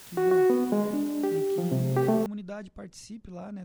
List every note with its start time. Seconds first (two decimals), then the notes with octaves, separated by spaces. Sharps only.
0.17 F#4
0.31 F#4
0.50 B3
0.72 G#3
0.93 D4
1.23 G4
1.58 F3
1.72 C3
1.97 G4
2.08 A3